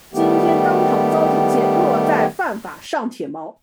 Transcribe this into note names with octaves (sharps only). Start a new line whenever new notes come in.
D#3 G3 A3 B3 G4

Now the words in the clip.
今天当堂遭警戒，若再犯法上铁锚。